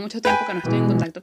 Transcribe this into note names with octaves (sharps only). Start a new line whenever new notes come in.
B4 G5 G#5
B2 E3 G#3